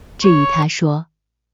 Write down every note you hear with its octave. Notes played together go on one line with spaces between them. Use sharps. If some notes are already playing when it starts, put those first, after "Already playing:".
C#5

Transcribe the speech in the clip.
至于他说